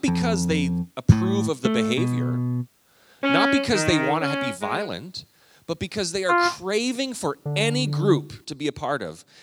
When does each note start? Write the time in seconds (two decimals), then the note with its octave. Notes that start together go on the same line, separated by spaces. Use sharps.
0.08 F2
1.12 A2
1.65 A3
1.98 B2
3.24 C#4
3.74 D#3
4.22 C#4
4.62 G#3
6.29 F4
7.45 D3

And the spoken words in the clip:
because they approve of the behavior, not because they want to be violent, but because they are craving for any group to be a part of.